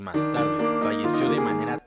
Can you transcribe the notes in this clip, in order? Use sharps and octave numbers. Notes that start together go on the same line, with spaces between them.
D#3 D4
D#3 D4
A#3 D4
A#3 D#4
D#3 F4
D#4
F4
A#3 G4
G#4
D#3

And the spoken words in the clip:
más tarde, falleció de manera